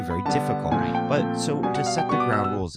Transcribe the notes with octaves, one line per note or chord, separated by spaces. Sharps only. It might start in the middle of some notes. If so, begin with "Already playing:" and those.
Already playing: B3
B5
D3 G3 B3 A5
A#2 F3 A3 C4 G#5
G5
A#2 F3 A3 C4
B2 G3 B3 G#5
F#5
F5
G5
B2 G3 B3 C#6
D6
E6
E6